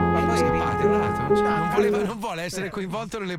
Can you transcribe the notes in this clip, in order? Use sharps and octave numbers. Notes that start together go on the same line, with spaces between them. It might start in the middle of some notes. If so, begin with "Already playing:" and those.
Already playing: F2 G#4
B3
G#3
G#3 G#4
G#3